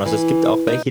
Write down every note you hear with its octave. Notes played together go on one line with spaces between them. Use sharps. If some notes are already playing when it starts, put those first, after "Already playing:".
E3
D#4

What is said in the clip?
Also es gibt auch welche,